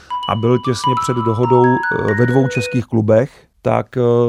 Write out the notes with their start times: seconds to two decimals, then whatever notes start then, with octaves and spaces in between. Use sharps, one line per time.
0.10 B5
0.23 F#7
0.65 D6
0.84 B5
0.97 E6
1.43 A#5
1.64 G#6
1.83 F#6
2.08 A#6
2.31 B4
2.55 D#7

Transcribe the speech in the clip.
a byl těsně před dohodou eh, ve dvou českých klubech, tak